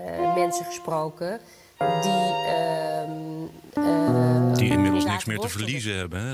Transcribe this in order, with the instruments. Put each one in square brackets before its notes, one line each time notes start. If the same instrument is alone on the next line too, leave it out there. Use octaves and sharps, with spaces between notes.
[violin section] F4
[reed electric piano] D#3 B4 C#5 [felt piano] G4 G#4 [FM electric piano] F5 [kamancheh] A#5
[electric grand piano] D4
B2
D4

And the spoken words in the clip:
mensen gesproken die. Uh, uh, die inmiddels niks meer te verliezen hebben, hè?